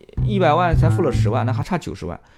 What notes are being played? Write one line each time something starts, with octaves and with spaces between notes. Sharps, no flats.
B2
B2
A2
A2